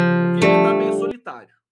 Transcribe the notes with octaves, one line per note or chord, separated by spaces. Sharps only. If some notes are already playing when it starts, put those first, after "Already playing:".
Already playing: C#3 F3 G3
G3 A3 D4